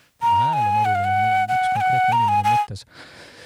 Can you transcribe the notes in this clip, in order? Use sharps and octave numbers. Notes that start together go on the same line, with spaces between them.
A#5
G#5
F#5
F5
F#5
F#5
G#5
F#5
A#5
G#5
G#5